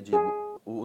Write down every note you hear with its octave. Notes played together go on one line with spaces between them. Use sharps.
G#4